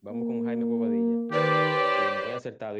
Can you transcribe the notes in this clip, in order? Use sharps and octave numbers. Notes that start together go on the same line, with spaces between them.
A#3
D#3 G4 B4 C5 D5
C#5